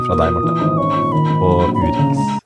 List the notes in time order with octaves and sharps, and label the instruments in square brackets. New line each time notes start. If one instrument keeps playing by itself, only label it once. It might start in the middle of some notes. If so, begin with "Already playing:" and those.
Already playing: [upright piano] B2 [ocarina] D#6
[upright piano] A#3
A#2
E3
G#1
[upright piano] C#4 [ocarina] C#6
[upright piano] A#2
[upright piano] D#3 [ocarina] B5
[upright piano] G#1
F#3
A#1
[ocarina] B5
[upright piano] C#4 [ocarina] A#5
[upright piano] C#3
[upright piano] G#3 [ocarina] A#5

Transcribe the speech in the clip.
fra deg, Marte. På Urix.